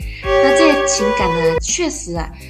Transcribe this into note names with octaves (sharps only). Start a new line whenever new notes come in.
G4 C#5
B4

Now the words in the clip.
那这些情感呢，确实啊，